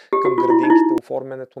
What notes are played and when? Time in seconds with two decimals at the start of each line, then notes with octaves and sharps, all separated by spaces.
0.13 G4
0.25 F#4
0.38 F4
0.50 E4
0.63 D#4
0.70 E4